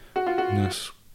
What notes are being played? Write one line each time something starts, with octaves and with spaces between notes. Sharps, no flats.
F#4
F4
F#4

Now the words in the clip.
Nes